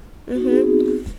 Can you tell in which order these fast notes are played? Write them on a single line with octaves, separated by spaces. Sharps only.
F#4 D#4 C4 G#4 B3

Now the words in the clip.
Mhm.